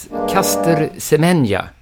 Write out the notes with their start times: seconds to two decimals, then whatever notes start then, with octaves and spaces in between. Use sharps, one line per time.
0.12 G2 G#3 A#3 D4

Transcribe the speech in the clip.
Caster Semenya